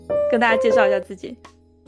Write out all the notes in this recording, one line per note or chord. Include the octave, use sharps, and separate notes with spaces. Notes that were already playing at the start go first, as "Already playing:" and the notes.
D5
C5
C5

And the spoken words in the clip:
跟大家介绍一下自己？